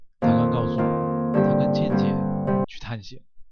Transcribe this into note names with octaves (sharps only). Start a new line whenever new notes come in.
F2 D#3 A#3 F4
F2 D#3 A#3 F4
G2 D3 G3 C4 G4
G2 D3 G3 C4 G4
C3 G3